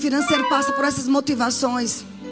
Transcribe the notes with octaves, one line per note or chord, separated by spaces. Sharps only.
F5
D6
C5
B5
C#5